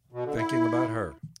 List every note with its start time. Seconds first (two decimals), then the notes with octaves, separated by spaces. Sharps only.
0.12 B2
0.24 D3
0.36 E4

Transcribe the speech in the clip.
thinking about her.